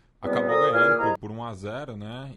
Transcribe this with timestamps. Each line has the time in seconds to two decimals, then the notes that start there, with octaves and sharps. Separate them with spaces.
0.23 E2 B2 G3 B3 C4
0.48 A#2 F3 A4 A#5 D#6
0.73 A#2 E3 A#3 G#4 F6
0.99 C2 D#4 E4 G#4 A#5